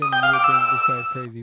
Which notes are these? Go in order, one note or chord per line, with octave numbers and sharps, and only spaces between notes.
D#6
G5
F5
D6
E6